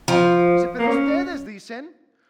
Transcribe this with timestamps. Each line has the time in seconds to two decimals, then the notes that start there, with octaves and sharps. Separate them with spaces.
0.08 F3
0.79 A#3
0.87 C#4